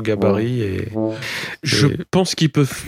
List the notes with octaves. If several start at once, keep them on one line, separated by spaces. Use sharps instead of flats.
G2
A2